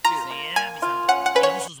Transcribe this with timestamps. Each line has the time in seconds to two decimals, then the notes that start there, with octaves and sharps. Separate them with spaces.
0.04 F4 A#5
0.31 A#3
0.56 A#3 G#5
0.82 F4
1.08 C#4 F#5
1.26 F#5
1.35 C#4 B4
1.43 C#5